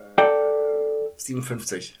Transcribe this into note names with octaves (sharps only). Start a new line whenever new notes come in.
A4 D5 G5